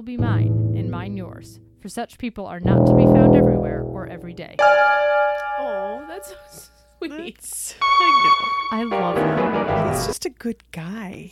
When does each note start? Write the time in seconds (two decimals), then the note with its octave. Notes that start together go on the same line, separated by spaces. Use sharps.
0.19 B1 E2 A2
2.65 E1 B1
4.59 D5 G#5 F6
7.82 C#6
8.91 F4 G4 A#4 D5
9.16 D#3 A3 B3 C#4 E4
9.37 F#3 A3 G#4 B4
9.53 G#3 A#4 D5
9.68 G#1 E3 E4 G4 F5
9.88 B2